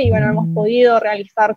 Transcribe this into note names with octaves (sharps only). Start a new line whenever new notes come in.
G2
F#3
C#3
A#3
E3